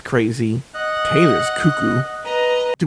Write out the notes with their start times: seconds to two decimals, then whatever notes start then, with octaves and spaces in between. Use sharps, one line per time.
0.74 D#5 F#5 F#6
2.24 B4 D#5 A#5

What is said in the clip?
crazy. Taylor's cuckoo. Do